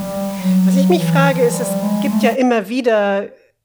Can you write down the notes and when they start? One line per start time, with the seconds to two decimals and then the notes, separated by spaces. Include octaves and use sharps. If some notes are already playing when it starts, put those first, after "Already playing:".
Already playing: G3
0.38 F#3
0.95 E3
1.25 F3
1.53 G3
1.82 G#3
2.11 A3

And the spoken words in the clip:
Was ich mich frage, ist, es gibt ja immer wieder